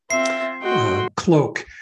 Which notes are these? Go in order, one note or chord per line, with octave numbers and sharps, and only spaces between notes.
C4 F4 E5 C7
A3 F#4 D#5 G5 C6